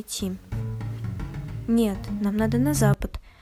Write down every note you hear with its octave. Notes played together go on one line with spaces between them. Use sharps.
F#2
A2
A1
F#2
E3
D#3
A1
A#3
G#3
F#1
C#2